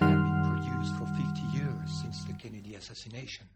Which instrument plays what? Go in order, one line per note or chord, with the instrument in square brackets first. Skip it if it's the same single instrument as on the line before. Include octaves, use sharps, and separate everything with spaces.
[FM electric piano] F#2 D#3 G3 F#5 C6 F6